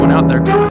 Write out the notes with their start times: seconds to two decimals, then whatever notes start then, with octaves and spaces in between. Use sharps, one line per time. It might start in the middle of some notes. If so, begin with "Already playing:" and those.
Already playing: D#2 C#3 E3 G3
0.46 G4
0.53 G#4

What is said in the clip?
one out there because I